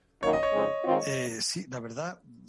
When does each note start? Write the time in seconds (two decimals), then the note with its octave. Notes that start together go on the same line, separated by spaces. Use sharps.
0.22 F#2 D#3 A#3 D#4 C#5
0.33 D#5
0.43 C#5
0.53 F2 C#3 G#3 C4 D#4
0.84 D#3 G#3 C4 F4